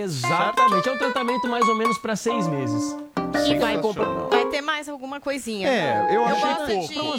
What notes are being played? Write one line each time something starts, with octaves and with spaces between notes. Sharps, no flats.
F4
C5
D5
D5
B4
C#6
B5
B4
C#6
C#6
D4 C#5 F5 C6
C2 F2 D4 G4
D4 D5 D#5 F5 A#6
E3 C4 A4 C5
G#4 A#4 B5 C#6
D#4 F4 F#4 A4 B4 G#5